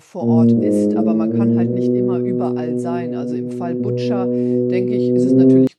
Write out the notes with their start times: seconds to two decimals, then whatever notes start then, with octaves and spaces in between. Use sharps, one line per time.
0.21 A#2
0.56 G#2
0.93 A2
1.29 A#2
1.65 B2
3.80 B2
5.23 C3